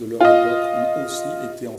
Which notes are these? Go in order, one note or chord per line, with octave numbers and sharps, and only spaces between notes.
F4 D#5